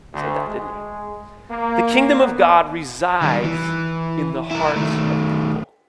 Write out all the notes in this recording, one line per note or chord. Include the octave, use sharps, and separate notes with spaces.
D2
G#3
A#3
B3
D#3 G3
E3
E4 A#4
D#3 A3